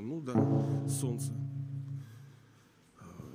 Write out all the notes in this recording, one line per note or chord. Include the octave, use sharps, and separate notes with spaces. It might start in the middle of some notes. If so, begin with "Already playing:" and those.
A2 C#3